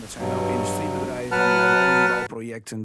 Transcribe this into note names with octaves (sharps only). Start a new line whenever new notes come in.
G2 B2 F#3
F#3 B4 F#5 A5 F6